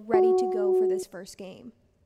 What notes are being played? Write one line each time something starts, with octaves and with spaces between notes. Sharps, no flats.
F#4